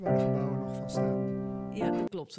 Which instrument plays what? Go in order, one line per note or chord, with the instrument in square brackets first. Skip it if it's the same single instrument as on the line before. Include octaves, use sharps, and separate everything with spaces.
[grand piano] C3 G3 C4 G4 D5
C3 G3 C4 G4 D5
F3 A#3 D4